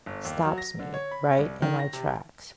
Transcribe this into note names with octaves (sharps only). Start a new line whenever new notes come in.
G1
D#2
F#3
A#6
D3
C#5
B5
C2
D#3
A#6
C3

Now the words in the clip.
stops me right in my tracks